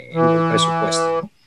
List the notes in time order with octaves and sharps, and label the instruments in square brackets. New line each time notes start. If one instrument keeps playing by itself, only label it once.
[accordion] E3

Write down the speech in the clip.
el presupuesto.